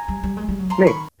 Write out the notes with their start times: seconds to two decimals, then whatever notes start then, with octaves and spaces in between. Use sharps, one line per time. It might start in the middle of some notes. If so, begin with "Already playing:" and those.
Already playing: G#5 A#5
0.08 G3
0.23 G3
0.37 G#3
0.49 G3
0.59 F#3
0.70 F3 A#5 C6
0.87 D#3 B5 C#6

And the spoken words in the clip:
Nee.